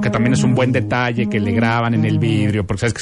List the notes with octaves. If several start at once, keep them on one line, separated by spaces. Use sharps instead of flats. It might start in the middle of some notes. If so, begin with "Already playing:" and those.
Already playing: G#3
G#3
A#2
G#2
G#3
A#3
D#3
D#3
D3
C3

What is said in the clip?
Que también es un buen detalle que le graban en el vidrio, porque sabes que